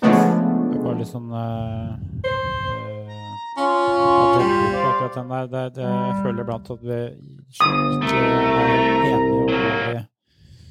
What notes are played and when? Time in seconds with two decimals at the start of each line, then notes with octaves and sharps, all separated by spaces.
0.02 C#3 F3 G#3 A3 B3 D4
2.24 C5
3.08 A#5
3.57 C#4 F4
4.39 G3
4.73 C5 D5 F5
5.81 G3
7.61 G1 D#6
8.02 C2 A3 A#5
9.48 F#3 A#3